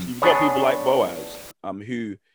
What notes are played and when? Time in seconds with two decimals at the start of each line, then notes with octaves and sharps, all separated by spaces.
0.22 B3 D4 G#4 B4 C#5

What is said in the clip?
So you've got people like Boaz, um, who